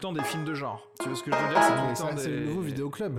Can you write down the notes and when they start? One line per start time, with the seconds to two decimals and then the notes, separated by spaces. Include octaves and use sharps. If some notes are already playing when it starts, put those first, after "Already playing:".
0.19 G#4
1.00 F4
1.32 A#4 C5 D#5
1.55 G#3 E4 A#4 G#5 B5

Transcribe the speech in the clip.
temps des films de genre. Tu vois ce que je veux dire? C'est Ah, tout mais le temps des. c'est le nouveau vidéoclub.